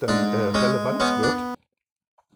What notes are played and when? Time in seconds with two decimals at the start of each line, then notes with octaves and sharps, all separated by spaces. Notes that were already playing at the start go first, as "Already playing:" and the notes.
0.08 G#2 D4
0.54 G#3 C#4
1.00 B3 C#4
1.23 D4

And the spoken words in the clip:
dann äh, relevant wird,